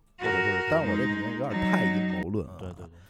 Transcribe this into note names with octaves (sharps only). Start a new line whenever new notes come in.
F#4 A#4
G#3 D#4
F#3 D#4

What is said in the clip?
或者说是，嗯但是我这肯定是有点太阴谋论了，嗯对对对，